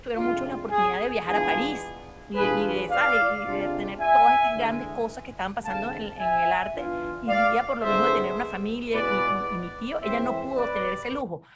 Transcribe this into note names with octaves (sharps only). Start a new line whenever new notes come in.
F2 C3 G#3 D4 F4
G#4
E3 G#3 B3 D4 F4 G#4
E3 G#3 D4 F4 G#4 B4
D5 F5
C3 G#3 D4 F4
E5 G#5
E2 D3 G#3
E2 D3 G#3 C4 F5 A5
E5 G#5
E3 B3 D4 F4
D5 F5
F2 D3 G#3 B3 E4 C5 E5
B2 G#3 B3 E4 B4 D5
A2 E3 G#3 C4 E4 C5 E5
B4 D5